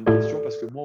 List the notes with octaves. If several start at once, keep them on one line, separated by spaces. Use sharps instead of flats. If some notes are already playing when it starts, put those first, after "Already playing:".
A2 A3 E4 G4 A4 D5